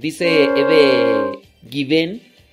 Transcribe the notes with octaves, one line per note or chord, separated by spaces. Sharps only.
C#4 A#4 C5